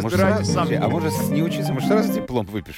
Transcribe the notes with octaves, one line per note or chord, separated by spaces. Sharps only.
G2
G#4
D3 F3 A#3 D4 A#4
A#4
G2 G#4
A#4
D#3 G3 A#3 C5
D5
D3 D#5
G5
G3 C4 D#4 F5
D5
C5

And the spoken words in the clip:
разбирайтесь сами. Может не учиться, может сразу диплом выпишешь?